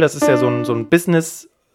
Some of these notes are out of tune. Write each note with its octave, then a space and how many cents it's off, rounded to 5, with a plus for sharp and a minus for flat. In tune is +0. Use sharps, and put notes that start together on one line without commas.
D4 +10